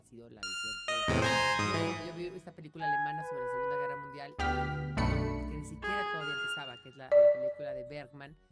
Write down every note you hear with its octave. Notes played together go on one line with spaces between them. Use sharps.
F6
D#5
E2 A2 C3
C5 G#5 A#5
G#2 D#6
E3
G#5
B4
D2 B3 G4 F6 B6
B1 F#2 A3 D4 B5 C#7
G#4
F6
D5